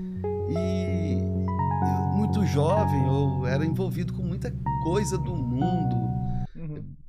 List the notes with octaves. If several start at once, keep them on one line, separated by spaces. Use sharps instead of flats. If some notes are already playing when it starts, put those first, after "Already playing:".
Already playing: F#3
F#2
G#4
F#2
E5
F#2
F#2
F#2
F#2
B5
C#3 A#5
G#5
F#2 F#5
C#3
F#2
C#3
A#5
F#2 G#5
C#3
F#3
F#3
B2
C#2
C#2
C#2
C#2 A#5
C#2
C#2
B2
F#3 F#5
B2
C#2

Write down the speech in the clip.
E eu, muito jovem, eu era envolvido com muita coisa do Uhum. mundo, Uhum.